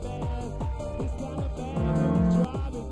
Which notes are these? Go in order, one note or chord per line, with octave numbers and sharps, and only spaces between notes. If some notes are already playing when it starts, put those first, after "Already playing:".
D#3 F3 A3